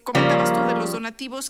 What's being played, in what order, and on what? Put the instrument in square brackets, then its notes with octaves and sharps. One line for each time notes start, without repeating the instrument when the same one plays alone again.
[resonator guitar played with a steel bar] C#3 F3 G3 [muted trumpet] A#3